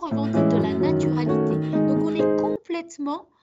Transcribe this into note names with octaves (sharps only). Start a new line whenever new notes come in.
A2
E3 G#3 C#4 E4
F#2
D#3 F#3
D#3
A3 C#4 F#4 C#5
D#3
G#3 D#4
G#3
D#4 G#4 C5